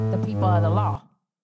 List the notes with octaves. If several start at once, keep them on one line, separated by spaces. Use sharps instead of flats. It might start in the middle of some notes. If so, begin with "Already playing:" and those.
Already playing: A2
G#2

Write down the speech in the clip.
The people of the law.